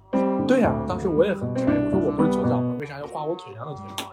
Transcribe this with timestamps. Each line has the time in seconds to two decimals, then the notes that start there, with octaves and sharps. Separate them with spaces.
0.13 G3 C4
0.39 D3
0.64 D2
0.90 D2
1.16 G3
1.41 B2
1.55 C4
1.67 C2 D4
1.92 C2
2.18 G3 B3
2.44 B2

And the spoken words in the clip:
对呀、当时我也很诧异，我说我不是左脚吗？为啥要刮我腿上的腿毛？